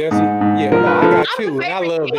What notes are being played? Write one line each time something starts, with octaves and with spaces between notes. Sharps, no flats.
G#2
G#2
F3 A#4
B4
F3 A4